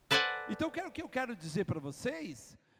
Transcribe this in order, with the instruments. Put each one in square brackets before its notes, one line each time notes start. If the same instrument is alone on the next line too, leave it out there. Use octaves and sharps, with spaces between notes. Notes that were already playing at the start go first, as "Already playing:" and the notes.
[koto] A4 B4 C5 D5 F#5 G#5